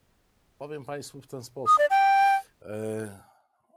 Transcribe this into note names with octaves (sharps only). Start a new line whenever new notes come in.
D#6
D5
G5